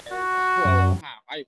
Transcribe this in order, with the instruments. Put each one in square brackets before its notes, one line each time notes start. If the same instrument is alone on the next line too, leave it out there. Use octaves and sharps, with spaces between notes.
[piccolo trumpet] F#4
[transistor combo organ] F#2